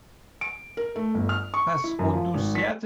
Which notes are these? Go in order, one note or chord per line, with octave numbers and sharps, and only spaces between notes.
D7
A#4
A3
G1
F6
C#6
E4
F#2
F3
G#1
B6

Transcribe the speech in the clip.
پس قدوسیت